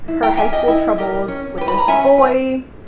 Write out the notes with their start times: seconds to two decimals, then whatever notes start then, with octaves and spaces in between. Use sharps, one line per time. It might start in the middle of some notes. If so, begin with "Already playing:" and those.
0.08 E4
0.23 G5 A#5
0.37 G4 A#4 E5 G#5
0.53 D#5 G5
0.68 E4
0.98 G4 A#4
1.28 C#4
1.58 G4 B4
1.68 B5
1.78 A#5
1.88 C#4 E5 G#5
2.18 B4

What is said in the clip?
her high school troubles with this boy.